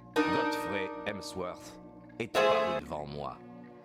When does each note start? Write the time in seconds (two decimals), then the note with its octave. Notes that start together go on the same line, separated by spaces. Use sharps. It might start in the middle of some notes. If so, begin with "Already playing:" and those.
0.16 D4 D#4 A#4
2.35 A3 G#4 C5 E5